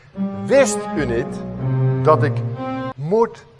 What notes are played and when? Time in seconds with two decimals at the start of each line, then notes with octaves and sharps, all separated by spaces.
0.16 G3
0.52 G#3
1.00 B1
1.57 C3
2.15 A#2
2.54 C4